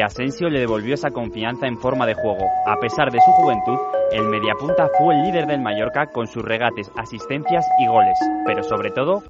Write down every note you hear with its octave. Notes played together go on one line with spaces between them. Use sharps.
A#4
A#4
F4
F4
F4
A#5
F#4
D#5
D#5
F#5
G#4
F#4
F#5
F#4
G#4
C#5
G#4
F#4
C#5
F#5
D#4
D#4
D#5
F#4
F#4
A#4
F#4
F#4
A#4
F#5
F#5
F#5
D#4
A#4
A#4